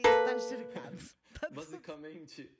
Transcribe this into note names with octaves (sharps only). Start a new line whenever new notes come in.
A#3 A4 B4